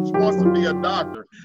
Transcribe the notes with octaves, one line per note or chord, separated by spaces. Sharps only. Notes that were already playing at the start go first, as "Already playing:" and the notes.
Already playing: D#3 F#3
F#2 G4
F#2
F4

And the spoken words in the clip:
She wants to be a doctor.